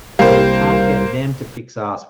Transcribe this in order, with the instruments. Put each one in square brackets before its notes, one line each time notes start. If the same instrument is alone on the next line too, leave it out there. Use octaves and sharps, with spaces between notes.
[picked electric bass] C2 G3 [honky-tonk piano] A#3 C5